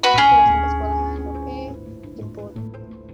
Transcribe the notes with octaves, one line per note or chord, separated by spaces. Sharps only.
F#4 B4 B5
C#4 G#4